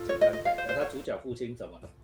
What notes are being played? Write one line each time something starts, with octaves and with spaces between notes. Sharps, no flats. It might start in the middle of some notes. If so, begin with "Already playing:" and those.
Already playing: F4 A4
C#5
D#5
D#5
F5
C5
C5
C#5